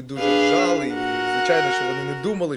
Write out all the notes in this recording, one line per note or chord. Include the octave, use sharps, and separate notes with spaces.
D4 G#4 B4 F5
F#4 A#4 F#5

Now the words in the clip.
дуже ржали, і звичайно, що вони не думали,